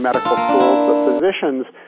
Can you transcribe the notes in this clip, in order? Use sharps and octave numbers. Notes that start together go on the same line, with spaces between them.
A4
F4
A#3
D4
E4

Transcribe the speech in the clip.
medical schools, the physicians,